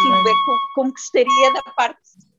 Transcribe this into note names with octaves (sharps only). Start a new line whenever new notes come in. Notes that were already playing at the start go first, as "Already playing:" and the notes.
Already playing: C#6
C#6